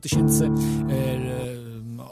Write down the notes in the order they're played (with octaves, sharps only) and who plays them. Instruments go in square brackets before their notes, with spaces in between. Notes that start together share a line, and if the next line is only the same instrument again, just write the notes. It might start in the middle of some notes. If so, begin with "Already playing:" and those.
[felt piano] D2 A2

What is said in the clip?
tysięcy e, e,